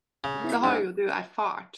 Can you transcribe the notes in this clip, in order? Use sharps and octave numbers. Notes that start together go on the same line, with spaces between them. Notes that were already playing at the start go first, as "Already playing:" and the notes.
C#3
E4
G#2 D4 G#4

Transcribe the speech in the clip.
Mm. Det har jo du erfart.